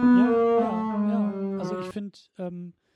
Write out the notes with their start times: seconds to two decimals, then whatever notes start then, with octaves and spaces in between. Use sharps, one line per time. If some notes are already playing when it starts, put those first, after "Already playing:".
Already playing: B3
0.24 A#3
0.57 A3
0.92 G#3
1.25 G3
1.59 F#3